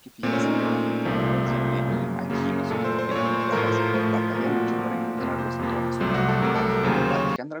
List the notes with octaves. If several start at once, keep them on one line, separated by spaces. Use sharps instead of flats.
A#2 A3 C4
C#4
D#4
C4
A#2 A3
C2 C3 F3 A3 A#3
C4
C4
C2 C3 F3 A3 A#3
C4
C#4
F#2 C#3 F#3 A#3
F#2 C#3 F#3 A#3
A#2 A3 A4
C5
C5
A#2 A3 C#5
C5
C5
A2 F3 A3 A#4
C5
A#4
A2 F3 A3 C5
A#4
A#2 F3 A3 A#4
F#4
A#3
C4
A#2 F3 A3 A#3
C4
F2 C3 F3 A#3 F4
C5
F2 C3 F3 A#3
C2 C3 F#3 A3 C5
F#4
A4
C2 C3 F#3 A3 A#4
A4
A#4
D#2 C#3 F#3 A#3 C5
C5
C#5